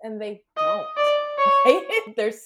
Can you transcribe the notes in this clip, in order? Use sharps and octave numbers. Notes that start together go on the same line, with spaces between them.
D#5
D5
C#5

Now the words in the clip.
And they don't, right? There's